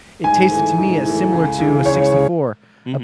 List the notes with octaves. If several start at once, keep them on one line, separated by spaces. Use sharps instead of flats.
G#2 G#5
E3 A3
G#2
E3 A3
C#2
C#3 E3
C#2 C#5
C#3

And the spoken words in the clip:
it tasted to me as similar to a 64, a Mhm.